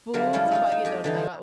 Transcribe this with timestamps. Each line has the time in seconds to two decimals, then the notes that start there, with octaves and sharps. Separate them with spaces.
0.14 D3 F#3 G3 A#3 A#4 E5
0.33 F3 G3 G#3 C#4 E4 F4
0.51 G#3 D#4 F4
0.72 D#4
0.85 F2 G4 G#5
1.04 D3 E3 D#4